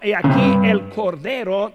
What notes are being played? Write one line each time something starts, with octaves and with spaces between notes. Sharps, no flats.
C#3
C3
G2